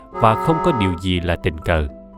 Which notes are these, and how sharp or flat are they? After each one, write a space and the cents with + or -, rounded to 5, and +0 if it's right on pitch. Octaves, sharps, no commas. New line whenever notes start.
F#3 +0 G#4 -15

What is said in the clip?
và không có điều gì là tình cờ.